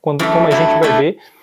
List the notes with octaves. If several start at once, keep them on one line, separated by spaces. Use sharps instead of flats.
F#2 E3 A3
G2 F#3 A3 E4
D3 A3 E4 A4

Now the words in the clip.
quando, como a gente vai ver